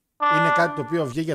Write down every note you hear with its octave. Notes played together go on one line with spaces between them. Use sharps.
D4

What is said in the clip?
είναι κάτι το οποίο βγήκε